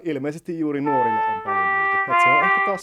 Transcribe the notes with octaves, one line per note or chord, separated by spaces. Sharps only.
A4
G4
F4
G4